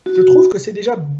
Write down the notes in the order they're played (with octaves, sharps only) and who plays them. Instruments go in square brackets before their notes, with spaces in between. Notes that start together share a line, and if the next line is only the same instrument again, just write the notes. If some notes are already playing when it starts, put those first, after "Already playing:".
[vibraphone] F#4